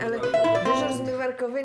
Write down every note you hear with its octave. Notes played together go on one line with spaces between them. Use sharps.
B4
E5
E4
D5
C4